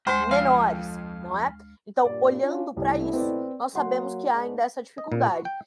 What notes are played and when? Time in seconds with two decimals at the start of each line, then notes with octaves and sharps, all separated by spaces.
0.07 D2 G#2 G#3 C5 C6
0.31 F2 F5
2.05 G2 A#2 D5
2.42 C#4 D4 F4
2.77 C2 B2 A3 E4
3.13 C4 B4 D5
3.75 F#3 A#3 F#5 C6
4.33 G#2 D4
4.98 D#5
5.12 A#2
5.28 F#4
5.45 G5